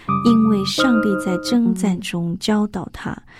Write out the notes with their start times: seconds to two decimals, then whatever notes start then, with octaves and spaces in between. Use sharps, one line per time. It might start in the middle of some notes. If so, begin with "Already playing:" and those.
0.08 F#2 C#3 G3 D6 D#6
0.77 C#2 D#4 C5 D#6 F6
1.66 F#3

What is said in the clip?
因为上帝在征战中教导他。